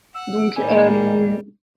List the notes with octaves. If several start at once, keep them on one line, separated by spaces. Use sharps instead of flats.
F#5 E6
A2 D#3 G3 A#3 G#5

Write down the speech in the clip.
Donc, euh,